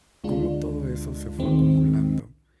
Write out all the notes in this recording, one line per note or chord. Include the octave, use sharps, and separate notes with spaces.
D2 D3 G#3 D4 F4
D#2 D#3 G#3 C4